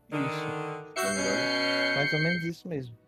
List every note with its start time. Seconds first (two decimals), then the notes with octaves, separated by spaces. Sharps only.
0.12 D3 D#3
0.96 F#4 E5 G6 C7 C#7
1.17 B2 C#4